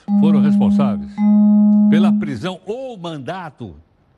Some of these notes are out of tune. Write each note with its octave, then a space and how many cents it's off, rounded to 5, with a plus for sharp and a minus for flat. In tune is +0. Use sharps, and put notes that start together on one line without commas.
G#3 -40
G#3 +10